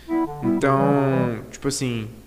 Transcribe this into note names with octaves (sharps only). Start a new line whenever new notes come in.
G3 B3 E4
D3
G3 B3 E4
C3
E3 G3
C3
E3 G3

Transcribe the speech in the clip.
Então, tipo assim,